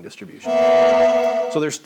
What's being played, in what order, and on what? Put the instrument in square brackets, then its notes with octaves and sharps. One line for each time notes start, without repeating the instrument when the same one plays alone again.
[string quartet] A#3 B3 [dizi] E5